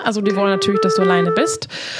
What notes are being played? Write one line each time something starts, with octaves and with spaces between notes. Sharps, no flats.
G4
A4
G4
A4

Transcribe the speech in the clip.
Also die wollen natürlich, dass du alleine bist